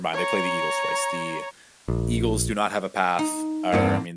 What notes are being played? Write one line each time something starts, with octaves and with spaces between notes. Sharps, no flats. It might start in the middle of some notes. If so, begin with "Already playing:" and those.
C#5 A#5
A#1
D#4
E2 G2 A#3 C4 F#5